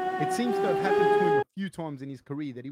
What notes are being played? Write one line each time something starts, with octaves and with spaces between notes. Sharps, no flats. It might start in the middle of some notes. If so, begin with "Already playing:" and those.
Already playing: F#4
G4
G#4